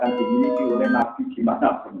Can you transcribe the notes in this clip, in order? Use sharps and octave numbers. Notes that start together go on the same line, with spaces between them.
B4
B4
D#5
D#6
A3
G6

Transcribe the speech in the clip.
akan dimiliki oleh Nabi di mana pun.